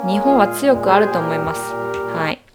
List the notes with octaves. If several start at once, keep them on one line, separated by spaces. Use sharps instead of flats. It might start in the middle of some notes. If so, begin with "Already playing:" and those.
Already playing: A#3 C#4
G#3
A#2 F4 G#4
G#3
A#2
G#3
G3 G#4 C5
A#2
C5
A#2 G4 A#4
G3
A#2
A#2
G3
A#2
G#3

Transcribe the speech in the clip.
日本は強くあると思います。はい。